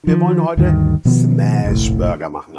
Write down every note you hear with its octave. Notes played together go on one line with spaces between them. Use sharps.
D#3 F3
D2 G2 D#3
B2 D#3 F3 B3
F1 A#1 A2